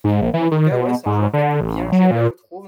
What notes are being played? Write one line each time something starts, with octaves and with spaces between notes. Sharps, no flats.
G#2
A#1
E3
D#3
B2
G#2
D3
A1
A#1
F#3
A#2